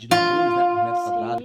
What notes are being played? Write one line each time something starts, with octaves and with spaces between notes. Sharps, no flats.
F4